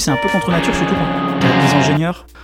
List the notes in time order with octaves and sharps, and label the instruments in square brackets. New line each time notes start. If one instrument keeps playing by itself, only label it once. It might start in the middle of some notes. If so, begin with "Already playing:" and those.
[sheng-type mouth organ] A#4 D5
[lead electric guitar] F2 C#3 [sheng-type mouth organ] G#4
[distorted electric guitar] F#2 [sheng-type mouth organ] C5 F5 A#5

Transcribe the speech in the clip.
C'est un peu contre nature, surtout quand tu as des ingénieurs